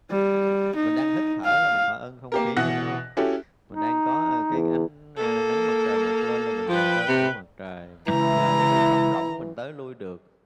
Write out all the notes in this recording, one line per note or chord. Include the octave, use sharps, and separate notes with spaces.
G3
D#4
F5
A#3 G4 A#4
B2 E3 F#5 F#6 A#6
C#4 E4 F#4 G4 A4
D#4
E2
A#3 A4
F3 B4 G5
C3
C#2 G2 E3 E4 A#5